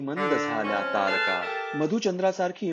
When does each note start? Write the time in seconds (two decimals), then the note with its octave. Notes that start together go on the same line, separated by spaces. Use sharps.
0.17 D3
0.64 F3 G#3 C4 C#4
1.07 G#3 A4 B4 F5 A5
1.42 G4 A4 A#4 E5 A5